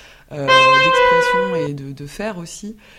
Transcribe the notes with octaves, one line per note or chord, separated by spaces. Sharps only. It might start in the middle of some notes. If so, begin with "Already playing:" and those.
C5
B4